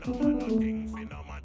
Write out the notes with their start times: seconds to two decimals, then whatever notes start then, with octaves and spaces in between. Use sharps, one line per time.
0.07 B3
0.20 D4
0.34 B3
0.47 A3